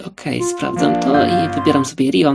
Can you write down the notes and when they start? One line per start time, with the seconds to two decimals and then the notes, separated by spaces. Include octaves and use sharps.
0.38 F4
0.76 F3 A#3 D4 F5
1.14 G1 F4 G6
1.57 C6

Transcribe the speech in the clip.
okej, sprawdzam to i wybieram sobie